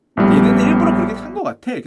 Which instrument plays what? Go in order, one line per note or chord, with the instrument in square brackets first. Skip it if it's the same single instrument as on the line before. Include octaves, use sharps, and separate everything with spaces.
[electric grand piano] A#1 A2 G3 [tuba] B3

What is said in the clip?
얘네는 일부러 그렇게 탄것 같아.